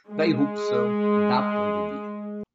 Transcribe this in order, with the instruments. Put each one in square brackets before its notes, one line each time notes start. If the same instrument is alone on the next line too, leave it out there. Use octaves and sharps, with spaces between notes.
[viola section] G#3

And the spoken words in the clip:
da irrupção da pandemia.